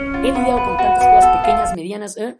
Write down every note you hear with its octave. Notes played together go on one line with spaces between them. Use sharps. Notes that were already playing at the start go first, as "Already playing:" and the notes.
Already playing: C#4
F4
B3
B4
F#4
B3
A4
F4